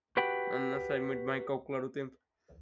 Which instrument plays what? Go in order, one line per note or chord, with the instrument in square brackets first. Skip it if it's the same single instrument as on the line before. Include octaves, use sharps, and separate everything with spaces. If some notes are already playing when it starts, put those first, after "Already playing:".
[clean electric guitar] F#4 G4 B4 F#5 G5 B5